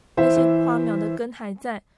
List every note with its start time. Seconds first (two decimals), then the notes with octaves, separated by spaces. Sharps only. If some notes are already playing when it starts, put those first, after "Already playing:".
0.17 E3 C5 E5
0.36 E3